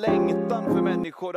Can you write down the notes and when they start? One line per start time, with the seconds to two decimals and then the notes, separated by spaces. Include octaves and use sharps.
0.07 F3 G#3 C#4 G4 C#5
0.67 F3 G#3 C4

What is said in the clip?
längtan för människor